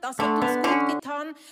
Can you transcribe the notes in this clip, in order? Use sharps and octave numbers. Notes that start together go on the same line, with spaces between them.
D3 A3
D3 B3
D3 C#4